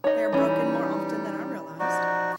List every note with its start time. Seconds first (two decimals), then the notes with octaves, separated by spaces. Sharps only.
0.04 D#4 C#5 D#5
0.33 E3 G3 C#4
1.79 F3 D#4 F#4 D5